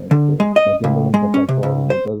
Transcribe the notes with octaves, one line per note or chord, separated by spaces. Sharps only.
D3
G#3
D#5
C#2
G#3
C#4
C3
C#2
C5